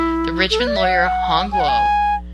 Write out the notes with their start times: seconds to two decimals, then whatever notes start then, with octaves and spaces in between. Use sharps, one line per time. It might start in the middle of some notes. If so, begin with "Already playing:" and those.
Already playing: E4
0.51 A4
0.60 B4
0.67 D5
0.76 E5
0.84 F#5
1.52 G#5
1.60 F#5
1.68 G#5